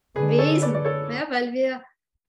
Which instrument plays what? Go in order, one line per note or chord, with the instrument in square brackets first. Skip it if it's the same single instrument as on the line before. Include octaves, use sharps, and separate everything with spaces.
[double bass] D3 [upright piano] G#4 B4
[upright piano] A4 C#5
B4 D5
D5
A4 C#5